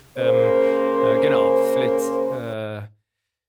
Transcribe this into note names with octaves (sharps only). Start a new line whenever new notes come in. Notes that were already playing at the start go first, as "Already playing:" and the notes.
C#3 A#3 C5